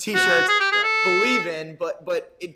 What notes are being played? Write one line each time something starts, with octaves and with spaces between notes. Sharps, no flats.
F#4
G#4
G4
G#4
A4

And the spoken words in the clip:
t-shirts Yeah. believe in, but but it